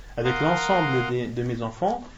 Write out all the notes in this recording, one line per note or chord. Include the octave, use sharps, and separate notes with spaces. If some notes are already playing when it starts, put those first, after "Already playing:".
A#4 F5 F#5 A#5 C6 D#6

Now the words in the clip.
avec l'ensemble de mes enfants,